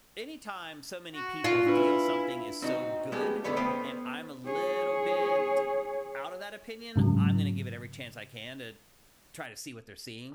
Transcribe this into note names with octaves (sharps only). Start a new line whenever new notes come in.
F#4
F4
D4 E4 B4
C4 D#4 F#4
G#3 A3 B3 C#4 G4
B1 F2 D3 A3 B3 C#5
B3 C#4 B4 C5 G5
G#4 C#5
G#2 C#3 F#3